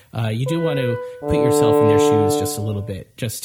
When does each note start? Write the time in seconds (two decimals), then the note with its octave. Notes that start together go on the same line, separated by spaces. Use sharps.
0.47 B4
1.23 D3